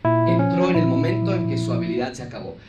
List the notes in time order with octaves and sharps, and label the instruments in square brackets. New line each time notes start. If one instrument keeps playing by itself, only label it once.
[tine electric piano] A#2 E4
F3
C#4
F3
A#2 E4
A#2
F3
A#2
F3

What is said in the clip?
entró en el momento en que su habilidad se acabó.